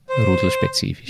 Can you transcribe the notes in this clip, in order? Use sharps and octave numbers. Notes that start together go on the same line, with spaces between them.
C5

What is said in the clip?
rudelspezifisch.